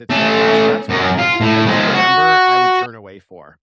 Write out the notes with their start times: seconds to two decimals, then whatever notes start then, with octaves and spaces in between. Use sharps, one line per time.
0.10 A3 C#4
0.90 F#2
1.19 F4
1.41 A2
1.66 F3 G#3
1.94 F#4